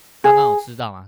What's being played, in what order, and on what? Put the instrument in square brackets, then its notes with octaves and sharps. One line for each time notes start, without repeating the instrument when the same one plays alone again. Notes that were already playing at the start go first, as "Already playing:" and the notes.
[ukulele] G#4